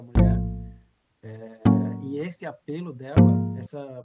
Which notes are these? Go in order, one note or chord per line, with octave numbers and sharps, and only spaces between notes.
A#1 A2 F3
A2 F#3 A#3 C#4
G#2 F3 A#3